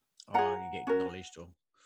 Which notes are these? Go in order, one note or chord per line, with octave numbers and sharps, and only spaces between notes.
F4 G#4 F#5 A#5
C#4 F#4 A#4